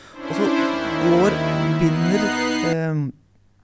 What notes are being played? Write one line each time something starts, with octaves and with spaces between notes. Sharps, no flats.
C#4 D4 E4 C5
D#2 D#3 E4
B3 D#4 F#6 C7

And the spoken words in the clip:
og så går, binder eh,